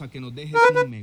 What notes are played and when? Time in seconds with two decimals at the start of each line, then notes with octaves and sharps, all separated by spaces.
0.55 A#4
0.63 B4
0.75 B4